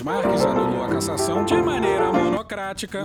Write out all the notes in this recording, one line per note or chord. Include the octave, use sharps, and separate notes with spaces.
A#4
C5
C2 A#2 G3 A#4 D5
A4 C5
F4 A4
G2 E3 G3
E4 G4
F4 A4
D2 C3 F3 F4 A4
G4 A#4
F4 A4
A#2 F3 D4 F4